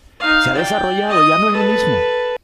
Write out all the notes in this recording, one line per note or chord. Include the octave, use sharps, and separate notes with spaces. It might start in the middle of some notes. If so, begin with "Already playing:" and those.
D#4 F5
D5 G5
D#5 D#6
A4 B4